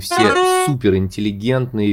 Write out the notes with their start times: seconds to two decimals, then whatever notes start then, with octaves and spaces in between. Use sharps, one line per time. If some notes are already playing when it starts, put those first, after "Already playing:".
0.11 F4
0.16 F#4
0.22 G#3
0.28 C#4
0.34 F#4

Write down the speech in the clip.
все супер интеллигентные,